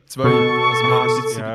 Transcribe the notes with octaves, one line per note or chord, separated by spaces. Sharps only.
B2 A4 C#6